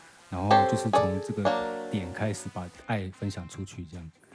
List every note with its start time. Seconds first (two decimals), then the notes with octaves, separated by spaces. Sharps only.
0.51 C4 G4 A4 C5 C#5
0.93 G#4 A4 D5
1.45 F#3 A#3 D4